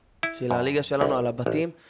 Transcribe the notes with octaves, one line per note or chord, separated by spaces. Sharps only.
E4
F#2
C2
A1